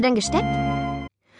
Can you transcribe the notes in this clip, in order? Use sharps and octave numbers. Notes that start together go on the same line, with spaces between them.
C#2 C#3 A3 F5 C6